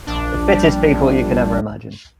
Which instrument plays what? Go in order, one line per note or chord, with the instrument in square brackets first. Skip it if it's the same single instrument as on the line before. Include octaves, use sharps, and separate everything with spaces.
[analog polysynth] A#1 D4
G3
A#1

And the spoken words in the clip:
the fittest people you can ever imagine.